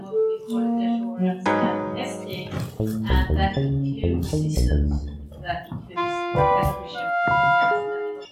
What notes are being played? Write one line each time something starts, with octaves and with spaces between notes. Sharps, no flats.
A4
A#3
F#3
G#2 F#3 D#4 B4 G#5
A2
C2
D#2
C#3
F2
D#3
B1
D2
F4
B4 D5 G5 D6
F5
B5
G#4